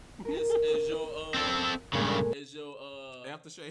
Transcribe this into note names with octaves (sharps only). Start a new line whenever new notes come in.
A#4
C4 A4
G2 A#2 C#3 G#3 A3